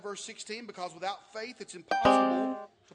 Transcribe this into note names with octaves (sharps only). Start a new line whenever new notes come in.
G5
G#3 C4 G4 D5